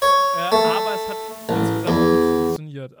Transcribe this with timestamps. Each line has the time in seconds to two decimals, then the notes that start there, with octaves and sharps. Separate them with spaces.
0.02 C#5
0.52 A3
1.49 A1
1.87 E2